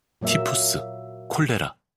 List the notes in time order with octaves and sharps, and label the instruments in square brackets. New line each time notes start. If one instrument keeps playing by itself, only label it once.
[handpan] A#2 F#3 A#3 E5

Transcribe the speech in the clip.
티푸스, 콜레라,